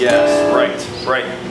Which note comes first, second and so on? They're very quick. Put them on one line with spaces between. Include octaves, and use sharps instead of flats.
G#4 D4 E4 D3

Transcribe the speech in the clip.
Yes, right, right.